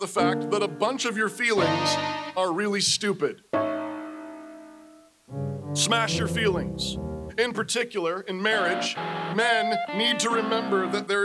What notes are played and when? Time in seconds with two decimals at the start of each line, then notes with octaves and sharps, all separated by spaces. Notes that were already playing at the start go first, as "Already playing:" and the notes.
0.17 D3 A#3
1.57 G1 D4 D#4 D#5
3.53 A1 D#4 C#5 E5
5.29 G2 C#3
5.65 D3
6.07 F2 E3
6.47 C2
6.93 D#2
8.52 F#3 A#3 D4 D5 F5
8.97 F#2 E3 F#3 G#4 G#5
9.41 F5
9.88 D4
10.30 G3 C4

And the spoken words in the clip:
the fact that a bunch of your feelings are really stupid. Smash your feelings. In particular, in marriage, men need to remember that there